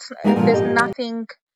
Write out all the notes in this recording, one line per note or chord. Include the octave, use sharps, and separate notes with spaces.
G#3 A#3 B3 E4 G4 A#4
A#2 D3 F3
G4 D#5